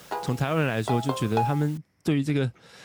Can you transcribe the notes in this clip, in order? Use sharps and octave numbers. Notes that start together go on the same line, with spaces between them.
F3 G#4 B4
E5 G#5
C5
G#5